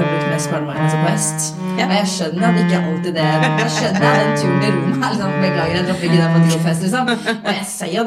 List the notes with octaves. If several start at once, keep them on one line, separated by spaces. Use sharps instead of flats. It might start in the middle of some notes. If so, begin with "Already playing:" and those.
Already playing: D3
D#3
F#3
F3
D#3
D3
C#3
D3
E3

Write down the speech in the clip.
jo brukt mest barnemarknadser på hest. Ja. Og jeg skjønner at ikke alltid det Da skjønner jeg at den turen til Roma liksom, Beklager, jeg dropper ikke den på hest, liksom. Og jeg ser jo